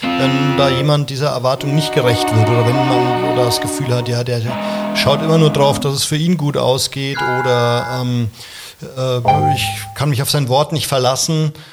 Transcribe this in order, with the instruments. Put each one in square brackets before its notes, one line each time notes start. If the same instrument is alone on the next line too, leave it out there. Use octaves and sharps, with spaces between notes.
[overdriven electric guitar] C4 F4
[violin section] D4 D#4 F#4
[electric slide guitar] G#3 B3 D#5 A#5
[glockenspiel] G#5 B5 F6 F#6 G#6 C7
[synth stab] G#2 G5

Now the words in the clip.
wenn da jemand dieser Erwartung nicht gerecht wird oder wenn man das Gefühl hat, ja, der schaut immer nur drauf, dass es für ihn gut ausgeht oder ähm, äh, ich kann mich auf sein Wort nicht verlassen.